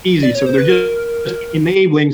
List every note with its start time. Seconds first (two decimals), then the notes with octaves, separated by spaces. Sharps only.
0.23 D5
0.35 C#5
0.46 C5
0.58 B4
0.69 A#4